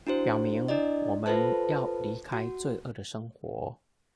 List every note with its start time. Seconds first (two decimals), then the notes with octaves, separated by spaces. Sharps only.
0.07 D4 E4 F#4 C5
0.68 D4 E4 D5 D#5
1.26 F4 A4 B4 C5 A5
2.32 F#4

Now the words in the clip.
表明我们要离开罪恶的生活。